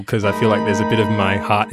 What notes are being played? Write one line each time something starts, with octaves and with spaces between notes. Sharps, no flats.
G#3 A3 D#4 A#4 B5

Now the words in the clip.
Because I feel like there's a bit of my heart